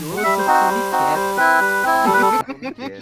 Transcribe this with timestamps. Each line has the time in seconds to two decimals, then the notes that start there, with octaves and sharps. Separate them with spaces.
0.17 F#5
0.24 G3 E5
0.39 C5
0.46 C4 D#4 F#4
0.54 C5
0.69 G3
0.92 C4 D#4 F#4
1.15 G3 C5
1.37 C4 E4 B4
1.60 G3
1.83 C4 E4
2.05 G3 A4
2.14 B4
2.22 A4